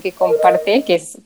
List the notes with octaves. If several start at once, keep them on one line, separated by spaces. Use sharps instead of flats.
D#5
A#4
D#5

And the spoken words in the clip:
que comparte, que es,